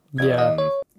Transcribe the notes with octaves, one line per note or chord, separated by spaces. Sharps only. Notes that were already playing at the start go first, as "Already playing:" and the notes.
G#6
D#5
C#5